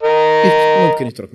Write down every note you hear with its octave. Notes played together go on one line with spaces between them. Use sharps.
A#4 D#5